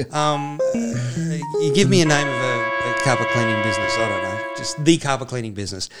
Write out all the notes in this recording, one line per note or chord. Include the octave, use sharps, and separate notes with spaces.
B5
G#5
C5
A#3
B2
E3
A#5
G#4
C3
E4 F4 C#5